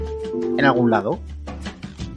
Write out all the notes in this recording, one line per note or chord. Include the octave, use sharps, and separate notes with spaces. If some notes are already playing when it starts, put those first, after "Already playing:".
Already playing: A4
B2 F4
G4
F4
G4
C3 F4
G4